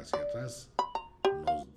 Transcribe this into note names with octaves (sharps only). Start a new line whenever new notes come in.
D5
B5
A#5
G4
F5